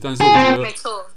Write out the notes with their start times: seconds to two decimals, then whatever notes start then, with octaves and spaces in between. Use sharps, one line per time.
0.21 G#4
0.35 C4